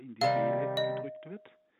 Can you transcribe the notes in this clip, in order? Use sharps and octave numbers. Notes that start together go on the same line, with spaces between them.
C3 D#3 G3 F5
D#5